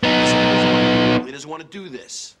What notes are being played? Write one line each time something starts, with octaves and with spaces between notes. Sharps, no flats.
B3 D#4